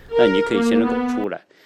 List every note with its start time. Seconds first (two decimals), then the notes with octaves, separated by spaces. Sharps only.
0.12 A#4
0.53 A#3
0.85 B3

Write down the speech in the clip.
那你可以牵着狗出来。